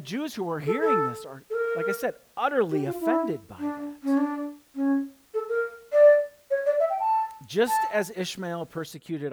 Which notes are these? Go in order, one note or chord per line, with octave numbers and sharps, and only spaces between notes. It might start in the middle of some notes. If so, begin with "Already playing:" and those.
A4
A4
A4
A#4
G4
F4
E4
D4
C#4
D4
C#4
A4
A#4
D5
C#5
D5
E5
G5
A5
A5